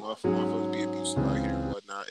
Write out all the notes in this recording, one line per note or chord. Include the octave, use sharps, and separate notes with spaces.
G#2 F#3 C#4 G#4
C#2 C#3 E3 C4